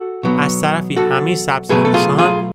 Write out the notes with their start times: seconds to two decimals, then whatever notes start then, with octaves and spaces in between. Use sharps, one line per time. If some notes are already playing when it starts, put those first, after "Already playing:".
Already playing: F#4 A4
0.23 B2 F#3 B3
0.96 F#4 A4
1.69 B2 F#3 A3 G#4 B4
1.85 A4
1.94 F4 G#4
2.18 F4 G#4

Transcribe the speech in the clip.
از طرفی همه سبزی فروش ها هم